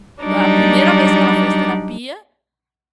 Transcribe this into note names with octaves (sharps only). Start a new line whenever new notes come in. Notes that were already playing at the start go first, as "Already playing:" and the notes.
F#3 G3 D4 D#4 D5